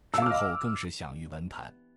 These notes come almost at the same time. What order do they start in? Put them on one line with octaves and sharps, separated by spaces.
E6 F5 D6 F6 D#5